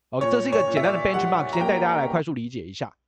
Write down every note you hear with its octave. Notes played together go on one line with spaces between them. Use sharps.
A#2 C#5
C#5
A#2
E5
D5
G3 F#5
A#5
A#3 G5